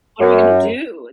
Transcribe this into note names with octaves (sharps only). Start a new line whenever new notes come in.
F#2